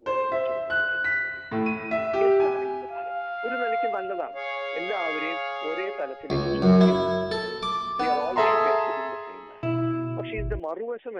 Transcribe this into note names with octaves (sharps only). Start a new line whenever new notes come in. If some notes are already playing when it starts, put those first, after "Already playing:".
C5
E5
F#6
B6
A2
D#7
E5
G4
G#5
F5
G#4 C#5 F5
C#2
F#2
E4
A4
D6
B3
G#4 A4 E5 A#5 C6
B2 E4
G#1